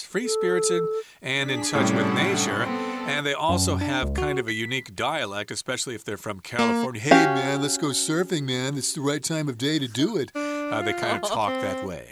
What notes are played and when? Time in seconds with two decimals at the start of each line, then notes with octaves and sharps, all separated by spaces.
0.23 A4
1.29 D4 G#4 B6
1.75 A2 C3 G3 C#4 D4 A4 F#5
2.62 B3 C4 A4
3.49 F#2
3.81 D4
4.02 C#2
4.18 F#4
4.48 B6
6.59 A#3
7.11 C#4 F#4 G4 F5
10.35 D4
10.81 F4
11.47 C4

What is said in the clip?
free spirited, and in touch with nature. And they also have kind of a unique dialect, especially if they're from California. Hey, man, let's go surfing, man. It's the right time of day to do it. Uh, they kind of talk that way.